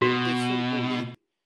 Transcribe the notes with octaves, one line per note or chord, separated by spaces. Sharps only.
B2 F#4